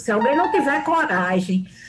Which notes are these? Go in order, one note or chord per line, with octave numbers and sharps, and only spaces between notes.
A#5
A#5
A5
G#5